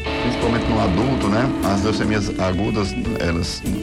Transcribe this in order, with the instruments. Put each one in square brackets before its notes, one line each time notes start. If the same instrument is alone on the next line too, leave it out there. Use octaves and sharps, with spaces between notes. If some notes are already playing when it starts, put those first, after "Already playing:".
[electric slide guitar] C#4 D#4 E4 A4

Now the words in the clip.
principalmente no adulto, né? As leucemias agudas, elas